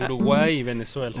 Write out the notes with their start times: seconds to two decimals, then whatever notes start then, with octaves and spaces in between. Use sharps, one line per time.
0.20 G3 A3